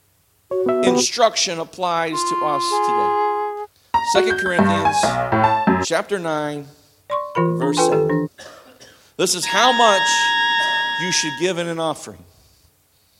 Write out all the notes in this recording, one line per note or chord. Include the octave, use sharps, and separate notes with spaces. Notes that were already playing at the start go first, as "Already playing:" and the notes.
F#4 C#5
B3 E5
B3 G4
F4
G#4
A#5
F#4
G6
G6
G2
G#5
B1
A2
A5
F#2
D5 C6 C#6
E3 F4 A#4 B5
D4 A#5
F4 A4 B4 G5 G#5 C6
D#3 G4 A4
E3 D4
A#5 G#6